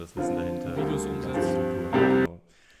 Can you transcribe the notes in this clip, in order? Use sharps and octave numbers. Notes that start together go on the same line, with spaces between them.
D3 F3 C4 F4
D2 D3 G3 A#3 G4
G2 F3 C4 G4
C2 C3 G3 C4 G4